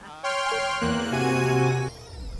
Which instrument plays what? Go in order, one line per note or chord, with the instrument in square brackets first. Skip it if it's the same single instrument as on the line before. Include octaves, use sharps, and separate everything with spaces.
[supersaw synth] C#5 G5 C6 F6
E2 A#3 F#6
C3 F#4 G#5 D#7